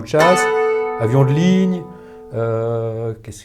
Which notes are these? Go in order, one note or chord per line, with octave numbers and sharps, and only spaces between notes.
B3 A4 F#5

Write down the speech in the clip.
de chasse, avion de ligne, qu'est-ce